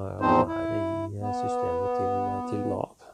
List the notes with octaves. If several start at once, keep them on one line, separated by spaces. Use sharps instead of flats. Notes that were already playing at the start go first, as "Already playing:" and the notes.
E2 F3 C4 D#4 C5
E4
B3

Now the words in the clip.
å, være i systemet til, til, Nav.